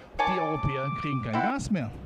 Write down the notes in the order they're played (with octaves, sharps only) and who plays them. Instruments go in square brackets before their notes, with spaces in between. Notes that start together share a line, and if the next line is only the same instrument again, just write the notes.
[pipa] C#5 G#5 A5 [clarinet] D6
[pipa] C4 E4 [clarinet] F#5